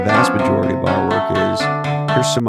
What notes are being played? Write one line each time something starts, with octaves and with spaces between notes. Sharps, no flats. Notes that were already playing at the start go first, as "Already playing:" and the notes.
Already playing: B3
D4
F3 C#4
C3
C3
F#3 C#4
A3
A3
D3 D4
D3
A3